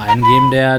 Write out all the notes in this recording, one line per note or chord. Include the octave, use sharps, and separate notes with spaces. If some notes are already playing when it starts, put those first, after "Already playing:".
A#5
B5